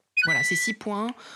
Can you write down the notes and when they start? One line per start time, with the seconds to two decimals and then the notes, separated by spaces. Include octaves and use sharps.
0.17 D#7
0.22 F#6
0.28 B6